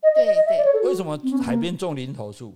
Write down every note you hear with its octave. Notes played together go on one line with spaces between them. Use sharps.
D#5
D#5
D#5
D#5
E5
D5
C#5
A4
F#4
C4
C#4
B3
A#3